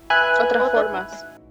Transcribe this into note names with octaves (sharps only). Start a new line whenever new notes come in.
B4 E5 G#5 F#6